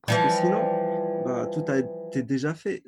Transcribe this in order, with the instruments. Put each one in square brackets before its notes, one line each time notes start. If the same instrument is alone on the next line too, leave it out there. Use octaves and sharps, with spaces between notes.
[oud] E3 F3 G3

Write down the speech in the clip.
Parce que sinon, bah, tout a été déjà fait.